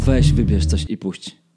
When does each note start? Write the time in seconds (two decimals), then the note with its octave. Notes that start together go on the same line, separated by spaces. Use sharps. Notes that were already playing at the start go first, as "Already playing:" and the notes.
Already playing: E1
0.19 D3
0.47 D#2